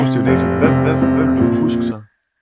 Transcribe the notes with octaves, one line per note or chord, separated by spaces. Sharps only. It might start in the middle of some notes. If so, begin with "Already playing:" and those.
Already playing: C3
F1
C3
C3
A#2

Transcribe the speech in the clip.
Positivt negativt. Hvad, hvad, hvad vil du kunne huske så?